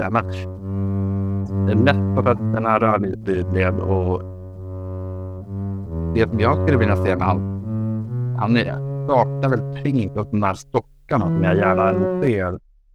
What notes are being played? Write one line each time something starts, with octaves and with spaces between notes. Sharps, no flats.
F#2
G2
G2
A2
F#2
F#2
G2
E2
F#2
G2
A2
B2
C#3
E3
F#3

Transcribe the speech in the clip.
Men det är lätt på fötterna, rörlighetsled och det som jag skulle vilja se med han, han är saknar väl tyngd och de här stockarna som jag gärna ser.